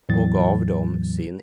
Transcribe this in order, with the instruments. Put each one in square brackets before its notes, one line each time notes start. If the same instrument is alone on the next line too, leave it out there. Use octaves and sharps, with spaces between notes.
[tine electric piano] E2 A2 E3 F#3 A6